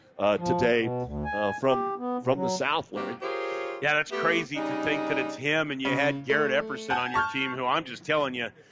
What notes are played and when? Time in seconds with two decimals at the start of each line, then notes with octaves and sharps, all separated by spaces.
0.38 F3
0.79 B2
1.03 D2
1.25 G#5
1.66 G4
1.98 B3
2.23 B2
2.35 F#3
2.96 A#3 C4 F#4 G4
3.22 F4 G4 G#4 A#4 C5 C#5
4.11 A3 B3 G4
4.56 C#3 G3 D4 D#4
5.85 C#3
6.30 A3
6.90 F#5 G#5 A5 G6
7.14 A5 C#6 F6 G6